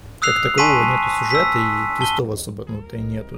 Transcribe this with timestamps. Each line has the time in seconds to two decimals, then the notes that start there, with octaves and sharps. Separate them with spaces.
0.22 D#6 E6 F#6 C7 F7
0.58 G#5 A5 C6 C#6 B6 D#7
1.31 E6 B6
2.01 A5 G7